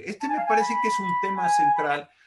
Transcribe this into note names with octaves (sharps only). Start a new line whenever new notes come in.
A5
G#5
F5
G#5
B5
G#5
B5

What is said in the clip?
Este me parece que es un tema central